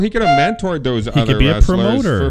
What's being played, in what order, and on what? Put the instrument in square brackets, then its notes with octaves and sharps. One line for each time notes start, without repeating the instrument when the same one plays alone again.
[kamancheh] F5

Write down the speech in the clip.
He could have mentored those other could be a promoter.